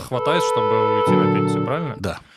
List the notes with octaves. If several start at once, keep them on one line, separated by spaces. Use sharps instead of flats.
A4 B4
A#2 D3 F#3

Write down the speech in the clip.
хватает, чтобы уйти на пенсию, правильно? Да.